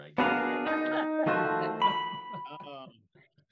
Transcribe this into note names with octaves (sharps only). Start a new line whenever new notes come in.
B3 D4 F#4 G#4 A#4 F5
D#4
D#3 F3 A3 F#4 C5
B5